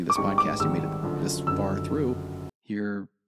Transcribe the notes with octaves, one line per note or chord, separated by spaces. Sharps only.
D6
G#1 G#2 D#3 G3 C#6
D6
G#1 G#2 D#3 G3 E6
F#1 F#2 D3 F3
F#1 F#2 D3 F3 E6